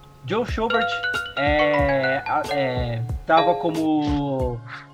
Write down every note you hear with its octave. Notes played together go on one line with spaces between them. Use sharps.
B4 F5 F6 F7
F6 F7
F6 F7
F#6 F#7
F6 F7
F#7
F6 F7
B4 F#5 C#6 C#7
B5 B6
G#5 G#6
F#5 F#6
A5
A4 C#5 F#5
G#4 D5 F5 A5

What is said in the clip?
Joe Schobert é, é, tava como